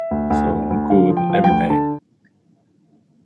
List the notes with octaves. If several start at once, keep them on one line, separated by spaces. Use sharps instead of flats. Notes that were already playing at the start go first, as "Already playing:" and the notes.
Already playing: E5
D2
D2
D2
D2
D3 F5
F3
G5
F3 F5
G5
D2
D3 A5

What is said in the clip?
So I'm cool with everything.